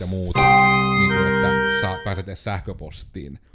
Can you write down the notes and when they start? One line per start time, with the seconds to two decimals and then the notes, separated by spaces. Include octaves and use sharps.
0.35 C2 G5 C6 D#6
1.10 A#4 G6